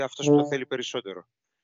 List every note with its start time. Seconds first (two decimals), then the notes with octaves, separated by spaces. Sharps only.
0.24 D3